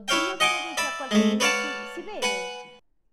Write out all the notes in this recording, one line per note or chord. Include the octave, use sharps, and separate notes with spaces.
E4 C#5 F5 G5
D#5 F#5 G#5 C6 D6
D5 E5 B5
G#3 A3
B4 C#5 D5 F5 F#5 A5
B4 F#5 G#5